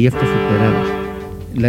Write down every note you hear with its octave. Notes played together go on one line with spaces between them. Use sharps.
D3 G3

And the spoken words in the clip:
ya está superada. La